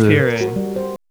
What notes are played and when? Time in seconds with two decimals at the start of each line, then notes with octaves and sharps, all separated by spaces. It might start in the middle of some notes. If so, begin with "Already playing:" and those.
0.20 A#4
0.41 F#4
0.56 G3
0.76 C5